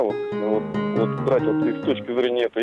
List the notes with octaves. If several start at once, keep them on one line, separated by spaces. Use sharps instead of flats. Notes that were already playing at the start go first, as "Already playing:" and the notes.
G#4
G#3
D#2
G#3
C#3
D#2
D#3
C#4
G#2